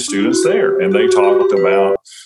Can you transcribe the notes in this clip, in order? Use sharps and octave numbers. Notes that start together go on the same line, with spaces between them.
D4
E4
F#4
G4
F#4
F#4
G4
G4
B4
D5